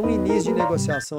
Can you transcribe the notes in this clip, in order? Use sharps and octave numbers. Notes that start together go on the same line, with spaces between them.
E2 B3 D#4 B4 D#5
D#4 E4 G#4 A#4
A3 A#3 G#4 A#4 B4
C#5 D5 F5 A#5 C6
G#2 C3 G3
G6 A6